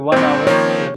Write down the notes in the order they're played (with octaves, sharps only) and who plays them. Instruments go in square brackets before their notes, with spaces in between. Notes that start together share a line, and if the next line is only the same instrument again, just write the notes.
[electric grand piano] G2 A#2 [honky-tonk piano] C4
[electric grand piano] D#3 F3 A#3 [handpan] C#5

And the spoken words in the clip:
one hour so that